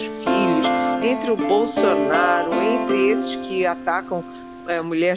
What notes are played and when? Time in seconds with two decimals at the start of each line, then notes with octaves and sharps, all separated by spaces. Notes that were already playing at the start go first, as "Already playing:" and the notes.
Already playing: A3 D4
0.26 A3 C4 F4
0.64 D4 A4 F5
1.02 A3
1.39 D4 A4 F5
1.76 A3 D4 G4
2.14 D4 A4 F5
2.51 A3 C4 F4
2.89 C4 G4 C5